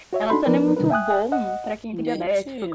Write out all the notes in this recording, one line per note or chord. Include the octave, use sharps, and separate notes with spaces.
F#4 C#5 E5
D4 D#4 F#4 A4 B5 C6
F3 B3 D#4 A#4 B4 D5
C3 D#3 G3 D4 A#4 B4
E5 G5 G#5 D#6 F#6
D#5 F#5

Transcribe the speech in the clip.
Ela só não é muito bom pra quem tem diabetes.